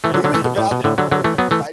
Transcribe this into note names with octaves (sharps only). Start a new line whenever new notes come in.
E3 A3
D3 F#3
D3 F#3
E3 A3
B2
A2
B2
A2 D3
D3 F#3
D3 F#3
E3 A3
F#3 B3
E3 A3